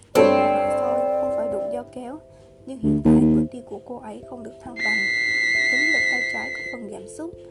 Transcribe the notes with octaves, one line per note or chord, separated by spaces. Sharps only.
G2 C4 A4 C#5 D5
D2
D#2
D#2
B6 C7